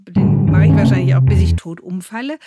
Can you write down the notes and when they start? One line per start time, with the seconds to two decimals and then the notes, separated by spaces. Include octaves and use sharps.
0.16 A2 D3 F#3 G3
0.47 C2 G2 D#3 C#4
0.69 A3 C#4
0.85 C3
1.27 E2